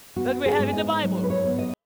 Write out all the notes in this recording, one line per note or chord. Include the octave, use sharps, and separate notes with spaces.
B3 F#4
G#4
G#2
D#5
F#3
B4
C#5
B3
D#5